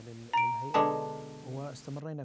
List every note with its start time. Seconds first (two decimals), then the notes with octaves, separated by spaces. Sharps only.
0.33 A#5 D7
0.74 B2 D3 G#3 A5